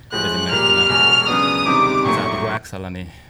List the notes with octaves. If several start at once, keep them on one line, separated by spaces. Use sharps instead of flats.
A2 F3 G#3 F#6
A#2 G3 A#3 F6
E1 E2 B2 F6
C#3 F#3 B3 D4 D#6
C#2 C3 D#3 G3 C4 D6
A#1 A#2 F#3 A3 C#6